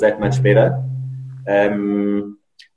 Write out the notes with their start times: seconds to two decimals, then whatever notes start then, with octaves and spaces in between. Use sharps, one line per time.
0.23 C3 C#4